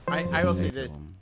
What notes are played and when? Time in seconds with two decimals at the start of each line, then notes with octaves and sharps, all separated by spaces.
0.08 F3 C5
0.25 F#2
0.43 F#2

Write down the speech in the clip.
I, to I will say to this them.